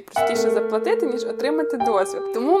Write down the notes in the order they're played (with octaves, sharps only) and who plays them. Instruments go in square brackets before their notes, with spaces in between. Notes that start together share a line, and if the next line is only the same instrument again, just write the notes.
[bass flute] A#4 [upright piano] E5 F#5
[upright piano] A3
[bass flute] A#4
A#4
[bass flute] G4 [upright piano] G5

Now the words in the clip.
і простіше заплатити, ніж отримати дозвіл. Тому